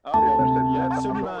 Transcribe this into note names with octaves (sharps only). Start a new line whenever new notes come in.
D2 A5
C3